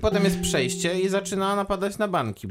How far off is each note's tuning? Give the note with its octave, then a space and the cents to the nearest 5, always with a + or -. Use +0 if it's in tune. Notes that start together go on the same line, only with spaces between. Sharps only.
F3 +15 G4 -15